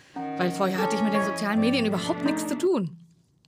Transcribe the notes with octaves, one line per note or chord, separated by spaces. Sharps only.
D#3 C#4 F#5 A#5
E3 C#4 A4 G#5 D6 F6
F3 E4 C#5 D#5
G#2 F3 C4 D5 G5
B2 A3 D4 A4
D#4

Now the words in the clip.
Weil vorher hatte ich mit den sozialen Medien überhaupt nichts zu tun.